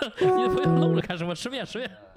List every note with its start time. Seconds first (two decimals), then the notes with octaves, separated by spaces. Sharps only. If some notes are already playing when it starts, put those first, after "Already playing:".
0.21 F#4
0.65 E3